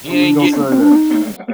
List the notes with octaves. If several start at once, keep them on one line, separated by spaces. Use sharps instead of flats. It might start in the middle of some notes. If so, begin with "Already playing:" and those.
D4
C4
D4
D#4